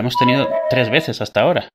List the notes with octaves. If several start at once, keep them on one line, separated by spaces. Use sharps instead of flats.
B5
D#5
C#5
E5
D#5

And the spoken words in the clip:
hemos tenido tres veces hasta ahora.